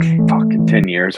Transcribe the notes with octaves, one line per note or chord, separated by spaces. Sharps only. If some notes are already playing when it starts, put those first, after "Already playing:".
Already playing: E3
A3
E3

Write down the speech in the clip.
fucking ten years.